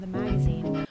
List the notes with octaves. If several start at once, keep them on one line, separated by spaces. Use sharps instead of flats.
B2 B3 G#4
C#3
G#3
D#3 G#3 C#4